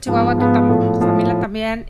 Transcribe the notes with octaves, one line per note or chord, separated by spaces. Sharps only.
G#2 F3 B3
G#2 F3 B3
A2 F3 A3
A2 F3 A3